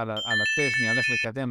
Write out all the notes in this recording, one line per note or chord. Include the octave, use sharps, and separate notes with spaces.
G7
A6
E7
C#7
A6
A6
D#7